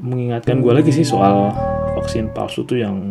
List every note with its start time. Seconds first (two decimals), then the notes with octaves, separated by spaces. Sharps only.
0.47 B2 D3 C4
1.10 G5
1.56 D#1 C#5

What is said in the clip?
mengingatkan gue lagi sih soal vaksin palsu tuh yang